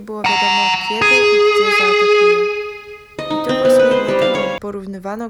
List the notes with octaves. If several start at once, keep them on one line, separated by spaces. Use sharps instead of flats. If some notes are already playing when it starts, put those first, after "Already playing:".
F#5 A#5
G#4
D#5
D#4
C4
B3
B4
C5
G3
F5
C#5